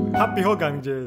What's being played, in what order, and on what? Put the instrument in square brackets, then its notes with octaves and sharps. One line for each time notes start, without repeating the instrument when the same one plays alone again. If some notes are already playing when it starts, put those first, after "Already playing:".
Already playing: [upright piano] G#2 F#3 B3
F#5